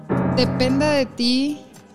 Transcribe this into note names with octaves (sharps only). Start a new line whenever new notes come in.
F1 B1 F#2 C3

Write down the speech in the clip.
dependa de ti